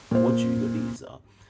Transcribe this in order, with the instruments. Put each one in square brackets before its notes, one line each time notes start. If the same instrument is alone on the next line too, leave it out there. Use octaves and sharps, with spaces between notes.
[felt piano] A#2 C5